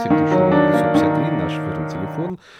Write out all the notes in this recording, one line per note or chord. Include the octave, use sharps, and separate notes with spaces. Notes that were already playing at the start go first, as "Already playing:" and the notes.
Already playing: A#3
D#3
F#3
D4
A#3
D#3